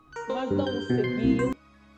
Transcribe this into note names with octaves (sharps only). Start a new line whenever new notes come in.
A#4
C4
G2
G6
B2
C6
C2
C5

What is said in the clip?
mas não o seguiam,